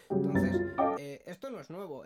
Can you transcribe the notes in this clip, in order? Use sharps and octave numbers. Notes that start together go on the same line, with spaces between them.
C#3 F#3 G3 G4
C2 F#2 G3 B3 A6
F4
A4 D#5 F5 G5 D6